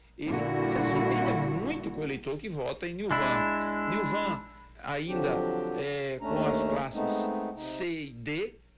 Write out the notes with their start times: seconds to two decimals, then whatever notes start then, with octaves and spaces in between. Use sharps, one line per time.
0.28 A#2 D3 G3 E4 F#4
3.11 G#3 D4 E4
5.09 D3 F3 F#3 C4 D4 G4
6.21 D#2 A3 C#4 D4 A#5
6.94 G#3 A3 B3 C4 D#4
7.55 C3 D#4